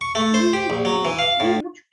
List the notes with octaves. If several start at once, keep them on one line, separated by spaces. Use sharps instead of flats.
C#6
A3
C5
G4
A#1
F#3
E3
F5
A2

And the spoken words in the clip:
için bu ülkelerin 1,5